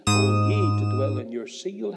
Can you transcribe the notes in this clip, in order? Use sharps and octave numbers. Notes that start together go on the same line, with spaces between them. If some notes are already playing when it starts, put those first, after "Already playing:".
G#2 D#6 E7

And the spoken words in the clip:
O ye, to dwell in your sealed